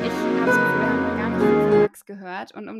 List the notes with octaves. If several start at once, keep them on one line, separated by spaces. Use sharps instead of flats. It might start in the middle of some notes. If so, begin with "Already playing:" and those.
Already playing: F2 C#3 F#3 A#3 D#4
B4
D#2 D#3 G#3 C#4 F4 G#4
G#4